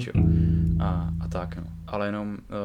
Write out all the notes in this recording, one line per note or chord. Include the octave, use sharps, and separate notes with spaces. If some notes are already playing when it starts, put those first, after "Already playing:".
G#1 E2